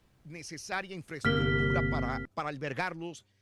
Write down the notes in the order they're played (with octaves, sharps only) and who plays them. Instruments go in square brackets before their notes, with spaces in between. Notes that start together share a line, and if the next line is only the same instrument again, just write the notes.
[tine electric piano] G1 [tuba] C3 [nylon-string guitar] A#3 [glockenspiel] F6 B6 G7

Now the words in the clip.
necesaria infraestructura para, para albergarlos,